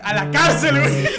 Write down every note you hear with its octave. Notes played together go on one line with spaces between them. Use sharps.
D3
D#3
C#3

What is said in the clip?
A la cárcel, güey.